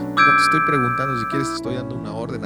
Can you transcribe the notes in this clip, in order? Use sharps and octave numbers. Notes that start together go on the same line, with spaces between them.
D6 E6 G6 G#6 D7